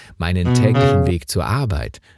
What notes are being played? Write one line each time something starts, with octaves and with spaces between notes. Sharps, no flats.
B2
C#3